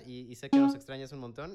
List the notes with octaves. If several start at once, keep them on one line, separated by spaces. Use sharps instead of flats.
C#4